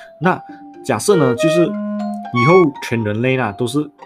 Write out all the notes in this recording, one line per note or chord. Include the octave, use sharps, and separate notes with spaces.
A#4
D#5
G#3
C#6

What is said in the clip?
那假设呢，就是以后全人类呢都是